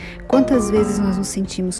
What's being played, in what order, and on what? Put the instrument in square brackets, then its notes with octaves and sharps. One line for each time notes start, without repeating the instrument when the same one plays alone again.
[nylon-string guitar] A#2 B3 [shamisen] D#5
[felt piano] C#2 F4 D6
[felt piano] C#2 E6 [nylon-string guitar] D3 A#3